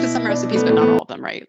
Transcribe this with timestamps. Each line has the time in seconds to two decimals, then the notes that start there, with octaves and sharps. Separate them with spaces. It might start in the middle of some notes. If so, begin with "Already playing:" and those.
Already playing: B2 E4
0.29 B2 D4
0.51 A3
0.56 B3
0.69 A2 E3 A3
0.81 B3